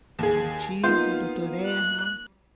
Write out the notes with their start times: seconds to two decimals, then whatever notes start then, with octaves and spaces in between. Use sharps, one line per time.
0.19 D#2 G#4
0.84 A#3 B3 D#4 F4 C6 G6
1.66 F#6